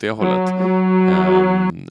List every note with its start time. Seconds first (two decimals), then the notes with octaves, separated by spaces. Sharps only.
0.21 F#3
0.59 F#3